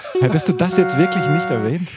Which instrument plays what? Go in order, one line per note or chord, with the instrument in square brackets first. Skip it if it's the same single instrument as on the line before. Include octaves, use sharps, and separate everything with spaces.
[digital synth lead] F#4
[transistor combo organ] F#3 [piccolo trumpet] F5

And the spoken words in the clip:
Hättest du das jetzt wirklich nicht erwähnt?